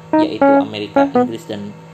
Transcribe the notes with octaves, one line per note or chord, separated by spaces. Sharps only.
D#4
C#4
C#4
B3